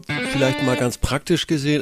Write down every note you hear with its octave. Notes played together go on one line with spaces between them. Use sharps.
D3
B3
C4
C#4
D4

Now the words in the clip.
Äh, vielleicht mal ganz praktisch gesehen.